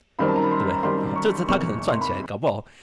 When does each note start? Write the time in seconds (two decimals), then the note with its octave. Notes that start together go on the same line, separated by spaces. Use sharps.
0.19 F#2 D#3 G3 C4 B5
0.28 A5
0.36 A#5
0.44 B5
0.51 C6
0.83 F#2 D#3 G3 C4 C6
1.16 C#6
1.48 F#1 E2 C3 C#6
1.91 C6
2.01 B5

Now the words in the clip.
对不对？好，这次他可能赚起来，搞不好